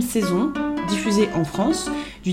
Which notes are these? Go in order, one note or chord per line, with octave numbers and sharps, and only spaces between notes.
C#4
D4
E4
D#4
E4
F4
F4
F#4
D4